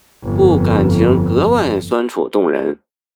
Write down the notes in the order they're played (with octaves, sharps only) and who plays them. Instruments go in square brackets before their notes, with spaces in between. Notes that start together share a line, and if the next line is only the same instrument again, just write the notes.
[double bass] G1 F2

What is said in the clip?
故感情格外酸楚动人。